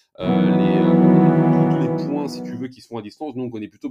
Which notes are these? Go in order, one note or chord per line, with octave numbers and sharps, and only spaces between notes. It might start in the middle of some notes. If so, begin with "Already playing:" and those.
D#3 E3 F#3 B3